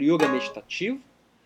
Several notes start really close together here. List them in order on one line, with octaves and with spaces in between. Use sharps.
G#4 G#3 C#5